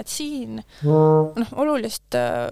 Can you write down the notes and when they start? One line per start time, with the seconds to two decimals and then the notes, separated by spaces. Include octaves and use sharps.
0.82 D3
0.90 D#3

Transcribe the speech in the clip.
et siin noh, olulist